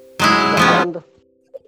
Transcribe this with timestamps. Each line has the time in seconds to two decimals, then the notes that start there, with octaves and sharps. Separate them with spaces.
0.19 F#3 G#3 E4
0.57 F3 B3 C#4